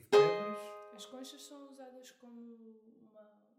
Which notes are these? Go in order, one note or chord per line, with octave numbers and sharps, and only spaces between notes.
G#4 C5 D#5 C6